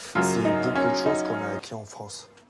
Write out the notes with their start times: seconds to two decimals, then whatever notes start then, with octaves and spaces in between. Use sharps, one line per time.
0.15 F#2 C#3 F#3 A#3 F4
0.45 D#4
0.75 C#4
1.06 D#4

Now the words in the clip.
c'est beaucoup de choses qu'on a acquis en France.